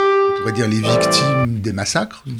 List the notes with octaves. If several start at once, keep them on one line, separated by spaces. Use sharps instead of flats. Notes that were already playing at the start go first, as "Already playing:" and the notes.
Already playing: G4
A2 E3 G3 C4 D5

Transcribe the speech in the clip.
on pourrait dire les victimes des massacres, mm.